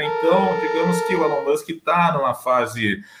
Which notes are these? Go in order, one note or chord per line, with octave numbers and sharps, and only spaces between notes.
A4 A#4